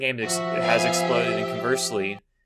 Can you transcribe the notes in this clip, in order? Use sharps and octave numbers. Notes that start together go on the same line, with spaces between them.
F3 F#4 E5
B3 F5 G#5
G4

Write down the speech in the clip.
game has exploded. And conversely,